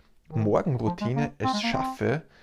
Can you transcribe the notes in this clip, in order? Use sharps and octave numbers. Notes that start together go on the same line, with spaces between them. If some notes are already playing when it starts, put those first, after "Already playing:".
D#3
F3
G#3
A#3
C4
G#3
A#3
C4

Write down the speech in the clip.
Morgenroutine es schaffe,